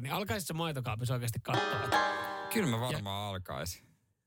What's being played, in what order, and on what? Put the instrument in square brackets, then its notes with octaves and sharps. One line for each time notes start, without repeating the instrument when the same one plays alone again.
[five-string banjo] G3 G#4
[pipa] D#3 G#5 C6 [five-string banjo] G3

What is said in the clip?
Niin alkaisi se maitokaapissa oikeasti katsoa, että Kyllä mä varmaan alkaisin.